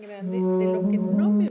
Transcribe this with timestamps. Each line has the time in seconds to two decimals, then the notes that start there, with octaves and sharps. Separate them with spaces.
0.21 F#3
0.82 G#3
0.96 F#3
1.10 G#3